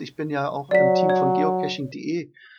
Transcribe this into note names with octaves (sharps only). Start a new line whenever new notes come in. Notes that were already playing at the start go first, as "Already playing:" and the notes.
F#3 D5 B6
C#5